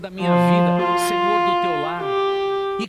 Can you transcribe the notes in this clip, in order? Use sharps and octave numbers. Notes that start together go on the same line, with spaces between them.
F3
F4
G4